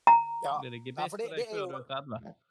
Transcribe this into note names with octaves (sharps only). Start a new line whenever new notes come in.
A#5